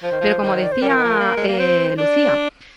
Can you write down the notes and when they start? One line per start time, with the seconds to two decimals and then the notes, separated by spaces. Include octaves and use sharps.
0.03 F3 C5
0.12 D#3
0.20 F3
0.43 D#3
0.62 D5
0.72 C5
0.81 G3 A#4
0.89 F3
0.96 D#3
1.04 F3
1.20 A#3
1.37 G#3
1.48 A#3 A#4
1.59 C4 C5
1.98 D4 D5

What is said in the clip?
Pero como decía eh, Lucía,